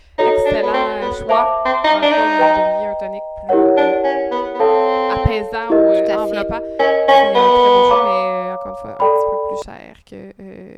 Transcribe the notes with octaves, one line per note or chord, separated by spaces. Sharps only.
D#4 F#4 A4 C#5
D4
B3
C4
B3
A#3 C5 E5 A5 D6
C4
D#4
D4
D#4
B4 D#5 G5 A#5
E4 G4 A#4 C#5 F#5
D4
C#4
B3
B3
C4 A4 C#5 F5 A5
E4 G4 A#4 D#5
C#4 A#4 D#5 G#5
C#4
B3
C#5 F5 A#5 D6
A4 D5 G5 B5